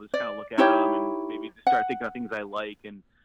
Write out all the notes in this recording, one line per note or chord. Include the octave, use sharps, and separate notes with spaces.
D5
D#4 E4 G4 C#5
F#5